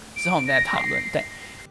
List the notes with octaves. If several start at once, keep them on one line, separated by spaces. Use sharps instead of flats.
D7
A#6
C7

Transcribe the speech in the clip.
之后我们再来讨论。对，